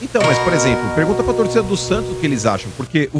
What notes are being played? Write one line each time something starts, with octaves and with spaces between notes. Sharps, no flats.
B2 A#4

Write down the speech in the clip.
Então, mas, por exemplo, pergunta pra torcida do Santos o que eles acham, porque o